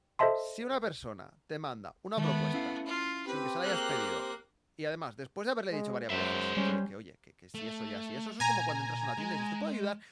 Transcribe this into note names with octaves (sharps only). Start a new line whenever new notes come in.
A4 C5 D#5 E5 A5 C6
D#3 G#3 A3 B3
C#4 E4 F5
F4
C4 G4 B4
A#3 G#4 F#6
G#3
F#2 G#3 C5 E5
G3 C#4
A3
A#2 G#5 A#5
G#3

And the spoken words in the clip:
Si una persona te manda una propuesta sin que se la hayas pedido y además, después de haberle dicho varias veces que, oye, que, si eso ya, si eso, eso es como cuando entras a una tienda y dices, ¿te puedo ayudar?